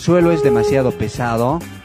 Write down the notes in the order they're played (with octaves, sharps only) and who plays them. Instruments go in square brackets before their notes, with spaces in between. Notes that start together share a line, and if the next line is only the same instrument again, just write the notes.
[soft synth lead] G#4